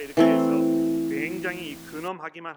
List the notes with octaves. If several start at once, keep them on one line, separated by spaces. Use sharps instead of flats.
E3 A3 C4